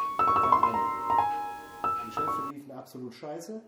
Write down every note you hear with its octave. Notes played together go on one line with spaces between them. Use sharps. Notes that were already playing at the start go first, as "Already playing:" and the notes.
Already playing: C#6
E6
C#6
E6
C#6
C6
C6
A#5
A#5
G#5
E6
E6
C#6